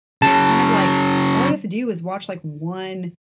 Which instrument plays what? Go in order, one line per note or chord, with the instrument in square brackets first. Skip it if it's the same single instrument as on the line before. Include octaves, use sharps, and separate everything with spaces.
[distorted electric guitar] C#3 F#3 [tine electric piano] A5